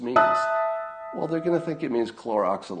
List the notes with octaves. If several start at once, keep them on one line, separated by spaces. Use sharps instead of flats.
E5 A5 D#6 F#6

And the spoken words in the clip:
means? Well, they're going to think it means Clorox and